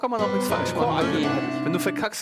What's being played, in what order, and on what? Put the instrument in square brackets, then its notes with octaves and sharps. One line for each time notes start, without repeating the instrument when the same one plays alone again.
[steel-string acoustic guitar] G3 B4 C5 [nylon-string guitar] B3
[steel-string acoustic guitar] F#2 F3 [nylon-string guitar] B2 A#4 B4
[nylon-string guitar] A3 A#3 C#4
[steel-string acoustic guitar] G#2 C3 [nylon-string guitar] D4 E4 F#5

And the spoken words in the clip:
kann man auch nichts falsch machen. Chor AG hatte ich. Wenn du verkackst,